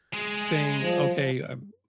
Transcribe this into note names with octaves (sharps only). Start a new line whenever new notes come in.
G#3 G#4
F3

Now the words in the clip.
saying, okay, uh,